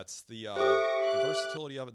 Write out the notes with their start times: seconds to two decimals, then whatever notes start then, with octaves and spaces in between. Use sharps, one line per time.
0.56 G4 A4 C5 E5 C#6 D6 A#6
1.03 D6 F#6